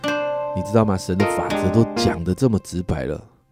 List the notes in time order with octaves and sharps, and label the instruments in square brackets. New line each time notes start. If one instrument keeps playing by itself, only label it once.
[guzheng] D4 C5
[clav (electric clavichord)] F4 A4 D#5 [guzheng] A#4
[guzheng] G#3 [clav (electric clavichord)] D4 G4
[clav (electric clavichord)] A#3 F4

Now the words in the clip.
你知道吗？神的法则都讲得这么直白了，